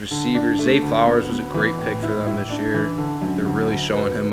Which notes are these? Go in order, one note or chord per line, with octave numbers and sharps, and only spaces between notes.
D3
D4
A3
D2
B3
B3
E3
A2
E4
E4
D4
E3
D3
F#2
D2
D2
B4